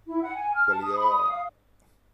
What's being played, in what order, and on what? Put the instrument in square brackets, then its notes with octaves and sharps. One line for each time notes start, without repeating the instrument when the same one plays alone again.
[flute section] E4
F#5
G#5
F6
A5
D#6
B5
D#6
F5